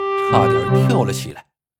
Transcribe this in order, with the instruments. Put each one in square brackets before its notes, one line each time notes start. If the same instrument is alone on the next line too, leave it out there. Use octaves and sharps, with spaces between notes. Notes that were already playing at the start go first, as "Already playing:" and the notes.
Already playing: [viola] G4
[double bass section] A#2 G3 C4
C3 G3 C4